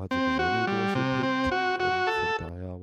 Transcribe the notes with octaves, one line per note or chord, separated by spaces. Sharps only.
C4
F#4
G3
C3
C4
F#4
F#4
A4